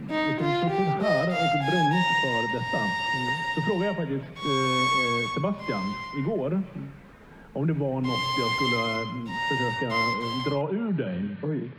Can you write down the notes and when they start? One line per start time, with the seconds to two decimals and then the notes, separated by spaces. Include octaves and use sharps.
0.10 D#4
0.41 F4
0.70 G4
1.02 D#5
1.32 F5
1.63 G#5
1.94 A#5
2.55 A#5
4.39 C#6
5.63 C6
8.07 C6
9.30 A#5
9.91 C6
10.23 C6